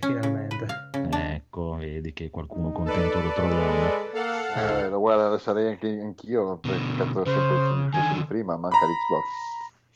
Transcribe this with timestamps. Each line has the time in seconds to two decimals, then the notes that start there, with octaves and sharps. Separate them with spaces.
0.03 C#4
0.23 C#3
0.51 B4
0.69 F5
0.94 C#3
1.13 D4
2.52 D#4
2.86 A4 B4 D5
3.39 G#3
4.14 A#3 A4 F5 F#5
4.50 G#2
6.65 B2 D3
7.26 C#3 C5
7.94 D3 D#3 G#5
8.71 A#5 B5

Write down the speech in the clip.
finalmente. Ecco, vedi che qualcuno contento lo troviamo. Eh, lo guarda, lo sarei anche anch'io, poi peccato sempre il discorso di prima, manca l'Xbox.